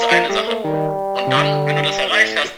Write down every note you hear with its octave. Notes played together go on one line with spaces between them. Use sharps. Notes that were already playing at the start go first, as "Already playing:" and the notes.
Already playing: A#3
F3
G3 A3
A#3
D#3 G3
C3
D3
A2